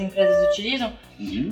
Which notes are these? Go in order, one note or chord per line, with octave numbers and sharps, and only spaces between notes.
D5